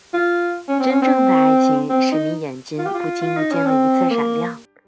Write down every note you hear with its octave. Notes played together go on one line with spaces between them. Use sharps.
F4
C#4
C4
C#4
C4
C4
D#4
F4
G4
F4
F4
D#4
C#4
C4
A#3